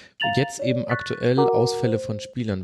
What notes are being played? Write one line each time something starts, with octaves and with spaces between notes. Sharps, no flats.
F5 A#5 A6 F7 F#7
C#5 D5
C#6 F#6 A6 B6
F#4 A#4 F#5 A#5 D6
C5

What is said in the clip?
jetzt eben aktuell Ausfälle von Spielern.